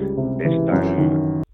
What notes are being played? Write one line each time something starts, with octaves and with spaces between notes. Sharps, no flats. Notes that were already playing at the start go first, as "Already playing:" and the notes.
Already playing: C#2 G3
C3
E3
F#2
D#3